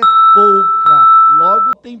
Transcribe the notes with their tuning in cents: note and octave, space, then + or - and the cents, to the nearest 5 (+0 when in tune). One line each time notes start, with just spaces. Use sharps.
E6 +5
E6 +5